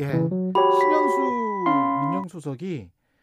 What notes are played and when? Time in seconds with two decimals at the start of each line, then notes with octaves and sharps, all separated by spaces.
0.10 C#3 E3
0.31 F#3
0.55 F#4 G4 C#5 B5
0.77 B5 B6
1.66 C#4 F5 C6